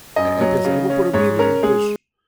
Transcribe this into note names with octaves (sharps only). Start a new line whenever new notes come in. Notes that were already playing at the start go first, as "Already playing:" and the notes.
F#2 D#5
F#3
C#3
C#4
G#2 C#5
C#4 A#4
G#3 G#4